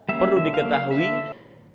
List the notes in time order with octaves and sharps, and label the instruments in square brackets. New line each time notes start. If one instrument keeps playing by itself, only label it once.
[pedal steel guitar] G3 A#3 C#4 E5
D3 E5
F5
F#3 A#3
F5
D3 E5